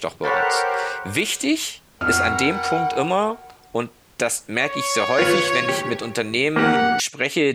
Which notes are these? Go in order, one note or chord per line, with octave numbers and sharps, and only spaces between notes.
G4 A4 A#4 C5 C#5 F#5 B5
F2 B2 A#4 F#5 G5 F6
C#5
F4 B4
G4
A#3 G4 F#5